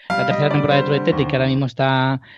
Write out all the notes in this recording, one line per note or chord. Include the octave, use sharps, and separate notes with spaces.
G3 F5
G3 D#5
D3 D5
G3 C5
D3
D#2
D#2